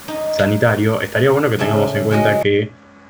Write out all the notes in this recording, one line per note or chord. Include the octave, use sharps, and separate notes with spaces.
D#4
A2 C#3 A3
G#3 F#4 D#5